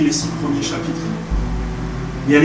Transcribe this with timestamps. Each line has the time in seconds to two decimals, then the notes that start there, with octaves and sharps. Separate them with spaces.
0.22 A#2 E3
0.98 A3
1.31 G#1 B2 F#3
1.90 C3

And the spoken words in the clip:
les six premiers chapitres. Mais elle